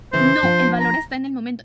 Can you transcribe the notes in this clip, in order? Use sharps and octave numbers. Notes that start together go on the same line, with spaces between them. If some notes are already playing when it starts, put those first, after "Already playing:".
C#3 E3 E4 C5
F3 D4 F4
A#5